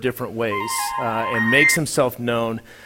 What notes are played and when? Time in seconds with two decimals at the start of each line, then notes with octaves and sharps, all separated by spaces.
0.51 C6
0.60 A#5
0.69 C6
0.79 G#5
0.88 A#5
0.98 C6
1.06 G#5
1.11 A#5
1.23 C6
1.34 A#6
1.47 A#6
1.58 C7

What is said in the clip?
different ways uh, and makes himself known